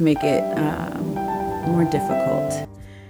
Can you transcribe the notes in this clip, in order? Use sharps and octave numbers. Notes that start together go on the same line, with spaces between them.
G5
D4 E5
G3
E3
E2
D4
G3
E4 G5
A5
G3
G5
G2 A5
G1 G5
E4 G5
G3 G5
C4 E5
D3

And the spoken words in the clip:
make it um, more difficult